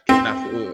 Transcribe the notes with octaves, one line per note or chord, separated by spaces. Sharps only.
C4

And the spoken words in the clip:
Que na,